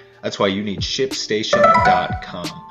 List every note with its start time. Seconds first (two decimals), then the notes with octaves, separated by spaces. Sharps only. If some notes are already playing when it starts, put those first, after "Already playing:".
1.53 D5
1.64 E5
1.75 B5
1.85 F#5